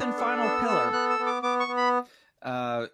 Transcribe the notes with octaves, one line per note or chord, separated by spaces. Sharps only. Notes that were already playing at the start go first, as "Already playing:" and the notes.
Already playing: B3 D4
A4
B3 E6
A4 E6
B3 F#6
E6
B3
D6
B3 D6
C#6
B3
B5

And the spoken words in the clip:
and final pillar. Uh,